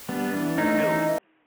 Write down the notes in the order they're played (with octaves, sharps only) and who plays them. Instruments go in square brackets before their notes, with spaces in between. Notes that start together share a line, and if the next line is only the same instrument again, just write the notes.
[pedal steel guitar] G3 B3 D4
E3 D4
A3 C#4 D#4
E3 D#4